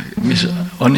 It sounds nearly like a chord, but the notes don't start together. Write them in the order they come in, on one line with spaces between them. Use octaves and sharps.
G#3 A3 F#3 F3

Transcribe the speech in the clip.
mis on